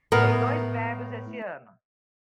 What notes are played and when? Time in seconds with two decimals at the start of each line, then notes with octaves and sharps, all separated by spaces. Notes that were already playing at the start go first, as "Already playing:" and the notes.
0.12 A2 B3 A#4